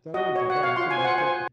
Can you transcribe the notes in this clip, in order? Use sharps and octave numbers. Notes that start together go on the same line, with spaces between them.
F#4 D#5
F#4 C#5
F#5
C#5
F5
F4 C6
G#5
C5
F#5
C5 G#5